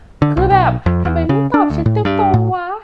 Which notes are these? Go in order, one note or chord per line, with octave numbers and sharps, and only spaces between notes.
D3
B1
B1
F2
E2
C#3
D4
D2
A2
G2
A2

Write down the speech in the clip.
คือแบบทำไมไม่ตอบชิดตรงๆวะ